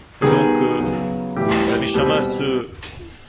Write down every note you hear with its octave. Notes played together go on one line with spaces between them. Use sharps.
D#3 G3 B3 G#4
C#3 F#3 B3
A2 E3 G3 G4
B2 G3 C4